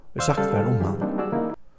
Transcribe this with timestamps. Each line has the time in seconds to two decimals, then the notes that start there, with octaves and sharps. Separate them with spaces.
0.18 D#2 C5 D5 F5 E6
0.37 C#3 G3 A4 F5
0.80 E3 F#3 G4 G#4
1.01 G3 A#3 C4 D4 D#4
1.18 F#4 G#4 D5 E6
1.32 C#3 E3 A#3 D#4 E4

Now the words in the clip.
og sagt vær om han.